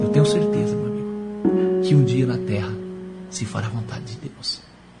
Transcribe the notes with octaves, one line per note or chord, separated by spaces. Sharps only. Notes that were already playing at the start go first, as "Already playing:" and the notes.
Already playing: G#3 A#3
G#3
F#3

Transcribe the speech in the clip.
Eu tenho certeza, meu amigo, que um dia na terra se fará a vontade de Deus.